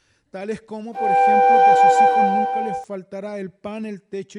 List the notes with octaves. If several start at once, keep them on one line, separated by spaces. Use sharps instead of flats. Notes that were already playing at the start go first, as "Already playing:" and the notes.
B4 G5